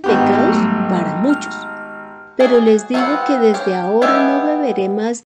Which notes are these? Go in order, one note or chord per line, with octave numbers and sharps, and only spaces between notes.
G#1 B3 G4
F#3 G3 A3
F6
F#4 G#4 D5
A3 B3 C4 F4 F#5
C#4 G4
G#3 B3 G4 E5 G#5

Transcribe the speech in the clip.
pecados para muchos. Pero les digo que desde ahora no beberé más